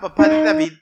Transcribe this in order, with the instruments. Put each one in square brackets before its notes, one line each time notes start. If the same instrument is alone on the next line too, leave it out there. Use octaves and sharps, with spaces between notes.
[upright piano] D#4